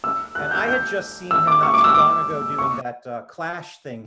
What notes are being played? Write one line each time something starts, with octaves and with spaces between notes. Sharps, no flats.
E6
F#6
G6
G6
E6
D6
C#6
D6
E6
D6
C#6